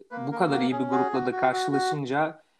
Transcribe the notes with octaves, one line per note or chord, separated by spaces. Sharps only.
A#3 B4
A#3 A#4
F#4
C#4 G#4
F#4 G#4
F#4
F#4
F#4
F#4